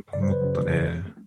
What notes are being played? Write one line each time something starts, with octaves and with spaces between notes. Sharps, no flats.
F#2 C#3 F#3 D5
C5
B4
F#2 C#3 F#3
C#3